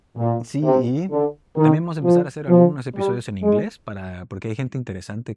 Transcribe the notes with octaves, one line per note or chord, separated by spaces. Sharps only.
A#2
C3
D3
D#3
F3
F3
G3
G#3